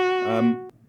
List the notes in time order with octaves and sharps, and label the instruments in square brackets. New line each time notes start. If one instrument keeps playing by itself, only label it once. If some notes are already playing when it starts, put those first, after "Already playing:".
Already playing: [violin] F#4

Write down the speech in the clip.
Ähm,